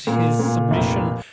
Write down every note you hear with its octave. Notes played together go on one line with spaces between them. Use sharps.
A#2
A#2
F1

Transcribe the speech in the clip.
His submission